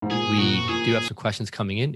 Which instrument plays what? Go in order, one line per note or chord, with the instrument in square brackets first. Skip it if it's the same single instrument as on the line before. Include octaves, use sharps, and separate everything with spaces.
[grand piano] G#2
[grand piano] A#2 [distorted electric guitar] G#4
[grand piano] A#2 [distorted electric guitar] F#4
[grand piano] A#2 [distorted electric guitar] G#4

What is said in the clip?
We do have some questions coming in.